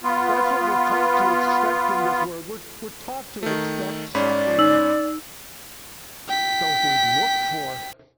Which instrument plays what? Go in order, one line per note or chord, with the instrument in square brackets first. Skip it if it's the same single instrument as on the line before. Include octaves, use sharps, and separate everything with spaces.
[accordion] B3 F4
[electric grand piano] D#3 A3
[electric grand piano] G#2 C#4 B5 [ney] D5
[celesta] D#4 E6 F#7
[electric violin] G5 B6